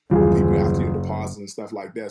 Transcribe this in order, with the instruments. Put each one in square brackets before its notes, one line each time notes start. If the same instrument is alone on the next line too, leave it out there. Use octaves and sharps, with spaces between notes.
[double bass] F#1 [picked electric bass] D#2 E3 G3 [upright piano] F4 G#4